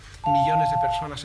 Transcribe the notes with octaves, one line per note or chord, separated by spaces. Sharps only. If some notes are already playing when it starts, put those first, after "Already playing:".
F5 A5